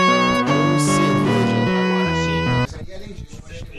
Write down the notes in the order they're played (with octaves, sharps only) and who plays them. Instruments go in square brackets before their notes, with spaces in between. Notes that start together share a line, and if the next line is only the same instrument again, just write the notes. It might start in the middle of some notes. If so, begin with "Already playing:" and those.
Already playing: [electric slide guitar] F#3 [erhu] C#5
[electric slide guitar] B3
[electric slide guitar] D3 [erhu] C#5
[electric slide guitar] G3 [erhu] C#5
[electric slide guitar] A#2 [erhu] B4
[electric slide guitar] F#3
E2
B2